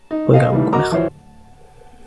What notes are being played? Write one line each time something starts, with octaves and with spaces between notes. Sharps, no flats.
D#4
A4 D#5 F5 G5
A2 D#3 E3 G3
F#4 A#4 D#5 A#5 D6
E3 F3 E4 F#4 C5 C#5